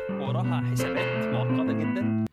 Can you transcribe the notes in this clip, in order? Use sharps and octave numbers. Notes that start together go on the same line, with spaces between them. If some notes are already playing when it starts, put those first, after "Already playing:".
Already playing: A4 C5
G3
B2
B3
B2
C4 A4 C5
B2 A4 C5
A3
B2
C4
A2
B3
A2